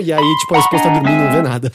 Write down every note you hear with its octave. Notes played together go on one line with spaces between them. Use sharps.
B5 C6
F#5 A#5 B5 C#6
D4 D#5 F#5 G#5 A#5
G#3 C4 E5 G#5